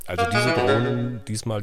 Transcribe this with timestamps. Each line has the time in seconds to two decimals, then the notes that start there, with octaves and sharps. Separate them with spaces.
0.18 A#3
0.34 G#3
0.46 E3
0.56 B2
0.67 C#3
0.84 C#3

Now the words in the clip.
Also diese Drohnen diesmal,